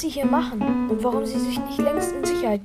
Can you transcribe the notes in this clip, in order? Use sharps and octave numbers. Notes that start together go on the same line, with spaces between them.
B3
C#4
B3
A3
A3
B3
C#4
D4
F#4
F4
F4